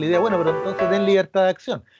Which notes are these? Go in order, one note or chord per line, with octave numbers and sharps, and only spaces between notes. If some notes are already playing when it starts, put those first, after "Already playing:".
Already playing: A2 E3 A3
A4 C#5
A4 C#5
G4 B4
G4
C#5 E5